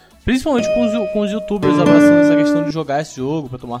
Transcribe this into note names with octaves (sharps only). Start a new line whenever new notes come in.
D#5
D3
D4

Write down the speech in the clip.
Principalmente com os, com os youtubers abraçando essa questão de jogar esse jogo pra tomar